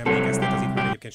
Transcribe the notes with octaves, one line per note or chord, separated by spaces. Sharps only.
C2 C3 F#3 A4
G4
G4